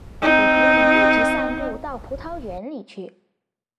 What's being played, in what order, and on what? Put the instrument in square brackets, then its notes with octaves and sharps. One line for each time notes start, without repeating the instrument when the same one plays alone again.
[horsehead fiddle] C4 D#4